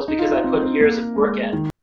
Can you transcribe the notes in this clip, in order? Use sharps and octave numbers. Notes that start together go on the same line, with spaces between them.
D#4
F4
D#4
C4
C4
A#3
G#3
D#3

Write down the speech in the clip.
is because I put years of work in.